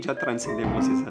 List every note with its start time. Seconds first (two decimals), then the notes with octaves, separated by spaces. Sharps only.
0.17 D5
0.45 F#4 G#4 E5
0.64 B1 A2
0.77 C4 F4 A#4